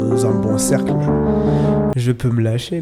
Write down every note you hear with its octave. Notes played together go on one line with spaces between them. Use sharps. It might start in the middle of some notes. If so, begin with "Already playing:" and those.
Already playing: G3 C4
G4
G3
C4
G3
D3
D2
G#3
D3
G#3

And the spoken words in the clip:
un bon cercle, je peux me lâcher.